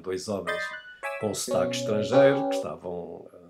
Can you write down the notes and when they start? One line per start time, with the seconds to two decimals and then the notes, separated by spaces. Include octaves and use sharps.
0.47 D5 D#5 B5 C6 G6 A6
0.73 F#6
1.03 C#5 E5 G#5 D6 E6
1.21 E5
1.48 B2 C#4
2.12 C#4 G4 B4